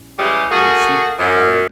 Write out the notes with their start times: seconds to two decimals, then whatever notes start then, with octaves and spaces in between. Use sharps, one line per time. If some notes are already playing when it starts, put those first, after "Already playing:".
0.18 C#3 E3 G3 G#3 G4
0.50 A3 A#3 F#4 G#4
1.18 F#2